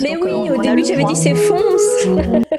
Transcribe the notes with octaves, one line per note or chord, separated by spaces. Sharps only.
D#5
E4
B3
C#5
D#3
E3
G#4
A#4
G#4
B4
F#3
A#3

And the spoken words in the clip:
mais oui, euh, on au début, j'avais dit c'est fonce.